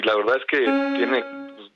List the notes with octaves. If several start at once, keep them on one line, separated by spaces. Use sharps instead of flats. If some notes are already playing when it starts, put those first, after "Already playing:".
C#4